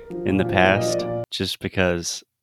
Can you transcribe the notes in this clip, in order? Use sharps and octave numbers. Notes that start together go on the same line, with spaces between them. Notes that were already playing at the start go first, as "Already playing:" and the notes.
Already playing: A#4
F3
A#2
F3
A#2 A#4
D#5
F3
D5
A#2 D5